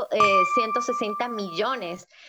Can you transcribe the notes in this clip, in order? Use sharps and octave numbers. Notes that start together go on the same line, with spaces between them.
D6 D7